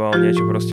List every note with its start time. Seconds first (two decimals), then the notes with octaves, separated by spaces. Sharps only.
0.13 F3 F4 G4
0.37 A2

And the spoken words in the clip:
alebo niečo, proste